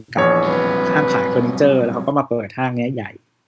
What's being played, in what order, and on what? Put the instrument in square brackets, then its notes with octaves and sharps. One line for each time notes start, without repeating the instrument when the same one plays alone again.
[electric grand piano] A#1 E2 C#5
[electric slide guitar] F#3 G3 C4 [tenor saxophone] B4